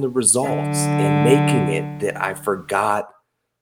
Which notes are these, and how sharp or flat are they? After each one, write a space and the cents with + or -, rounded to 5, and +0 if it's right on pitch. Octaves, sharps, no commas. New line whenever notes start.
D3 +0 F#3 +0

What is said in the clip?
the results and making it that I forgot